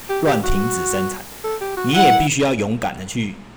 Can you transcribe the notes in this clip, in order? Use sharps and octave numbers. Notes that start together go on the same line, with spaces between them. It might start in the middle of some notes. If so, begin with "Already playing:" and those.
G4
G4
F#4
A4
G4
F#4
E4 F#5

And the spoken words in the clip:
乱停止生产？你也必须要勇敢的去